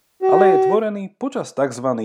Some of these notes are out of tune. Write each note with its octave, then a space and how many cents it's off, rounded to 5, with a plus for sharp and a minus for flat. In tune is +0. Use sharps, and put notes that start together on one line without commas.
F#4 +45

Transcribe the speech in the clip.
ale je tvorený počas tzv.